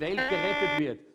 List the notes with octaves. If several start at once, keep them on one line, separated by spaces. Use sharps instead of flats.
C4
D4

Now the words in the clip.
Welt gerettet wird,